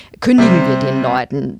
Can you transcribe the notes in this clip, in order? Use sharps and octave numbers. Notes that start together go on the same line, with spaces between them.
C3 G3 C4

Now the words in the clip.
kündigen wir den Leuten.